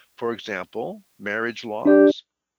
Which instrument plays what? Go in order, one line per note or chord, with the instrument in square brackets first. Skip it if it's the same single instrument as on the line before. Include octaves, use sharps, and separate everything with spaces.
[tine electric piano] D4 D5 [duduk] G4